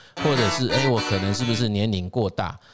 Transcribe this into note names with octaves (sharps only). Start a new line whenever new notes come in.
F2 C#3 F3
E3 A3 D#4
D4 G4 A#4
A#2 D4 F#4
D3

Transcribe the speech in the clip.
或者是诶我可能是不是年龄过大，